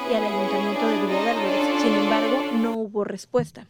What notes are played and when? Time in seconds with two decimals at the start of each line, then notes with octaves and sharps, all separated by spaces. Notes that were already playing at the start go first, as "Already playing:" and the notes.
Already playing: B3 C#4 E4 G#4 B4
0.35 C#4 C#5
0.71 D4 D5
1.08 C#4 D#4 F4 A4 D#5
1.45 D4 D5